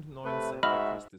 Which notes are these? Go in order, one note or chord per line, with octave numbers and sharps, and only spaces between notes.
C3 A3 B4
G#2 F#4 D#5 E5 B5 F6